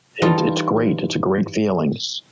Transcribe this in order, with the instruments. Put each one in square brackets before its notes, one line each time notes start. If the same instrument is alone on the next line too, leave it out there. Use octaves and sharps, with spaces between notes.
[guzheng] E3 G3 D#4 F4 A4 D#5